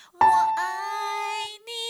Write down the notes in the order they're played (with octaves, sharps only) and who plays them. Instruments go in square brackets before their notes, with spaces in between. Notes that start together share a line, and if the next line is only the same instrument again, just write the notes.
[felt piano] A5